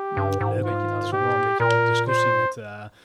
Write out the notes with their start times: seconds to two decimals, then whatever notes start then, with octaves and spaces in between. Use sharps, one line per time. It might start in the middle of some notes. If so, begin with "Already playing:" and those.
Already playing: G4
0.17 G2
0.41 G#2
0.64 F4
1.12 G4
1.60 A#2 A#4
2.08 C5